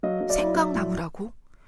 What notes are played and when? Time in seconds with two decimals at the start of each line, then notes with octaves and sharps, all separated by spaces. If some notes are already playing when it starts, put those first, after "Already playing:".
0.03 F#3 D#5 F5
0.21 F#3
0.29 D5 E5
0.38 F#3
0.56 F#3 D5 E5
0.74 A2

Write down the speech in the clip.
생강나무라고?